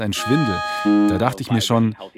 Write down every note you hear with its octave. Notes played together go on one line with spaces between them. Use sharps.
D#5 G#5
G#2 D#4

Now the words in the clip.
ein Schwindel, da dachte ich mir schon,